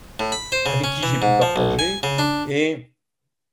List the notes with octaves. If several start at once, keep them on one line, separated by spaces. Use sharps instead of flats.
A2
B5
C5
C#3
C#4
E3
G#2
F3
B1
G#5
C#3
D4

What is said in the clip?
avec qui j'ai pu partager. Et